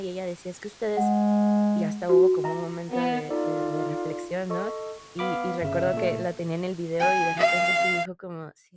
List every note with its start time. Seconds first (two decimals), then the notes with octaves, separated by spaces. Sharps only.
0.97 G#3 F#5
2.09 F#4
2.44 E5 A#5
2.91 B3
3.30 D#4 F4 A4 D5
4.50 A4 D#5 C#6
5.19 B3 F5 B5 D6
5.61 G1 C#3 E5
5.93 A#2 A3
7.00 G#5
7.39 F5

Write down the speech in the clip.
Y ella decía, es que ustedes, y hasta hubo como un momento de, de reflexión, ¿no? Y, recuerdo que la tenía en el video y de repente sí dijo como, sí